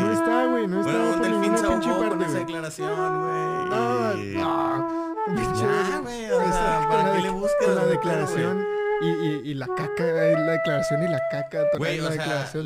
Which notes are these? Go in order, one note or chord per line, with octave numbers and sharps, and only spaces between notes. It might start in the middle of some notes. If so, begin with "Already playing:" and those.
Already playing: E4
E4
F#4
G#4
F#4
E4
A4
G#4
F#4
B4
A4
D5
B4
B4
A4
G#4
F#4
G#4
F#4
G#4
B4
D5
E5
D5